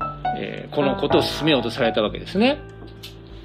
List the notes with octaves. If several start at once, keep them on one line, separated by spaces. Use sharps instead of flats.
E6
F#5
G3
A1
F#5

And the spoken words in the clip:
えー、このことを進めようとされたわけですね。